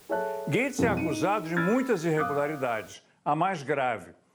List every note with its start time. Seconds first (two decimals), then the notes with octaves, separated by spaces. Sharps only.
0.09 G#4 A4 C#5 E5 A5 F#6
0.78 F2 B2 E3 G3
0.97 D#4 C#7 D#7
1.56 B5 E6 F6 G#6 A6
2.17 F5 D6 D#6 F#6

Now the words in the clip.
Gates é acusado de muitas irregularidades, a mais grave: